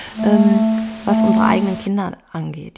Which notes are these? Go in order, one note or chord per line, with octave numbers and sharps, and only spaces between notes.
A3
A3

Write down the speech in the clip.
ähm, was unsere eigenen Kinder angeht.